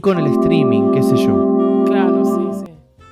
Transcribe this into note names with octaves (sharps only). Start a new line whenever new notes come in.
G3 A3 C4 F4 G4